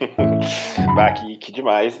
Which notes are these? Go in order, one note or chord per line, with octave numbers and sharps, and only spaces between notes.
A2 E3 A3 C#4 E5
G#1 F#2 C#3 F#3 F#5
B5
A5
G#5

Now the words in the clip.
bah, que, que demais.